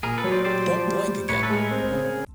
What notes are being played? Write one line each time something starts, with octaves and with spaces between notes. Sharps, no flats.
A#2 G#4 A#4
A4 B4
F#3
C5 D5
G4 C5 D5
F3
G3
G3
A2 B4 C#5
A4 B4
G#3
G#4 A#4
C4
C#3